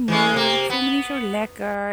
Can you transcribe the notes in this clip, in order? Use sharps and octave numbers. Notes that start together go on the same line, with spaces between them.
E3 G#3 C#4
C3 A#3
B3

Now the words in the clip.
moe, ik voel me niet zo lekker,